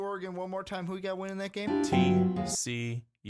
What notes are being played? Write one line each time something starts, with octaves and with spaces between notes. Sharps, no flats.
D4 E4 F4 G4
G2 F#3 B3 F4 E5 G5
D#2 G#3 F5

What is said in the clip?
Oregon one more time. Who you got winning that game? TCU.